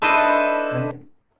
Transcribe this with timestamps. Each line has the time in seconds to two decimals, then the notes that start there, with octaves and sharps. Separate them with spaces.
0.02 D4 E4 A4 B4 C5 D#5